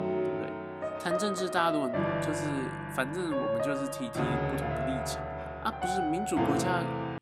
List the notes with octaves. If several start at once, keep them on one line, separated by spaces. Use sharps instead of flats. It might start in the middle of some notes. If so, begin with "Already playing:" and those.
Already playing: F#2 D#3 F#3 A3 E5
D#5
D#5
D#5
E5
G1 G2 E3 D5
C#5
D#5
E1 D2 C#3
F5
E5
G5
F#5
E2 C3 E3 A3 F5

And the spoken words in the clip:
对不对？谈政治，大家如果就是反正我们就是提提不同的立场嘛。啊，不是民主国家